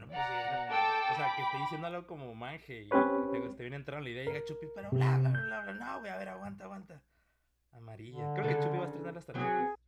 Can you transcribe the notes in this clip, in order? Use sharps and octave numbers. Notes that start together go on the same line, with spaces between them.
D5 F#5 A#5
A4 G5 A5 D6 E6
G5 B5 D6
C4 C#4 G4 B4 C#5
A#4
C3
G6
D3
C#3 D4 A4
E3 F#3 C4 G#4